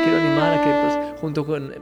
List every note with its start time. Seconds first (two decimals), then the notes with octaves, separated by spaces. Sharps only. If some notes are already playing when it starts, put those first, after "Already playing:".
Already playing: E4
0.40 D4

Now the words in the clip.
quiero animar a que pues junto con